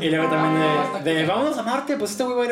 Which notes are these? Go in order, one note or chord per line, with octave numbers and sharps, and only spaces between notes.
G3 C4 A#4 C6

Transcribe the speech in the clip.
y luego también Ah, de, de, vámonos a Marte, pues este güey va a ir